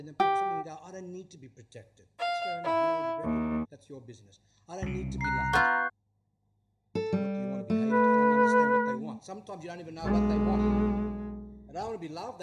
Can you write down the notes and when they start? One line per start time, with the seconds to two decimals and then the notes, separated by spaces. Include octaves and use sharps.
0.20 G4
2.18 F5
2.64 E4
3.22 D#2
4.82 C2 C#3
5.21 A#5 F#6 C7
5.53 B3 F4 C#6 F#6 G6
6.95 A4
7.13 G3
7.70 A3
7.91 B4
10.00 B1 G#3